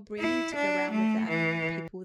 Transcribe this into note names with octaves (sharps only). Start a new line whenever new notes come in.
E4
D4
A3
E3